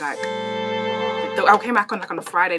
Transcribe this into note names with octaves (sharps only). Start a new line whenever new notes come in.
A2 G3 A4 C5